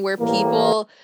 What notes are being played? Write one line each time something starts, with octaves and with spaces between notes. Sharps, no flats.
A2 E3 G3 A#3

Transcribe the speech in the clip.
where people